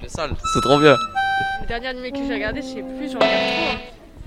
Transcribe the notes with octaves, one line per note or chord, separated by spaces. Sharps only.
E6
G5
C#4
C4
A3 B3 E5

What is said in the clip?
C'est trop bien. Le dernier animé que j'ai regardé, je sais plus, j'en regarde trop. Hein.